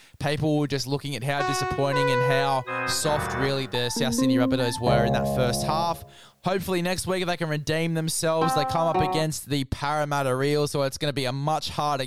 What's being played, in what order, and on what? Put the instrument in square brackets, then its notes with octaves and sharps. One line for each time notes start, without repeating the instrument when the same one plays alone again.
[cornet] F#4
B4
[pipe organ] B2 C4 C5 G#5 D#6
D2 A#2 D#3 G3 F#4 A6
[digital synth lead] A5
A#3
C4
A5
[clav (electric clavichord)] C#2
[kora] C4
F#3